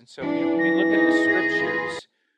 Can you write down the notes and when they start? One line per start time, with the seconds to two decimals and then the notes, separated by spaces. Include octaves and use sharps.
0.22 E3 D4
0.59 F#3 A#6
0.90 C4 D#4 G#4
1.27 G#4
1.57 F4 G#4 B4